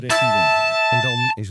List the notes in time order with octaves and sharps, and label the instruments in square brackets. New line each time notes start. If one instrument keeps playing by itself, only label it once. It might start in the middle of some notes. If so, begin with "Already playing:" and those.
[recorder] E5 [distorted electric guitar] A5